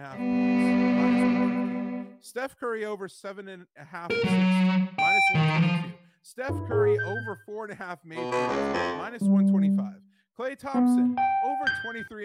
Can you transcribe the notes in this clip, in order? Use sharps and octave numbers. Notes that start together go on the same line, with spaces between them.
G3 B3
A#4
F#3
G5
D#3
F3
G2 E4
A2 G#4
G6
B2
B2
C#2
F2
G3
B3
G5
G6